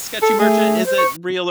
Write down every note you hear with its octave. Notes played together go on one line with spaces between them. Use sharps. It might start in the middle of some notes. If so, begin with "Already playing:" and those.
A4
A3 G#4
C5
C#6